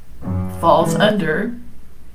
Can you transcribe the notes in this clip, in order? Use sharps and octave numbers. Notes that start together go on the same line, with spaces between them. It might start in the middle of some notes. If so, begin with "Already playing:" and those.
F#2
D3 E3 G#3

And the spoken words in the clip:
falls under.